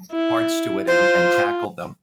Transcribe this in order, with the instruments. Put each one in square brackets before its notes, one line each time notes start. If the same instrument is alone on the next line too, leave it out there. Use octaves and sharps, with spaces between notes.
[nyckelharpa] E4
[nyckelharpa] F4 [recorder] C5